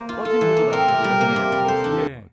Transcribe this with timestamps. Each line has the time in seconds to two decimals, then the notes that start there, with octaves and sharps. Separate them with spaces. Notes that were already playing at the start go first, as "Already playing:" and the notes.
Already playing: A#3 C5
0.09 F4
0.25 F4 A4
0.41 E3
0.57 A#3
0.72 C4 A#4
0.88 C3
1.04 G3
1.21 A#3
1.36 C3
1.52 G3
1.68 A4 C5
1.84 D4